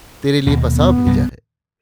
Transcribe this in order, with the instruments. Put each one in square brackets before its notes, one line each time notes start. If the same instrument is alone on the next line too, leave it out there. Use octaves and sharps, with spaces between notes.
[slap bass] D#2 B2 A#3
[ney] B3
[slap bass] C2 G2 F#3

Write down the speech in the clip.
तेरे लिए पसाव भेजा है।